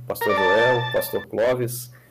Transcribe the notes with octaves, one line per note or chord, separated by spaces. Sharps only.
A#4
D5
A5